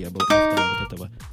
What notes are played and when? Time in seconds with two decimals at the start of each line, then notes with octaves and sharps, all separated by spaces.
0.20 D#6
0.30 D#4 D6
0.57 A#4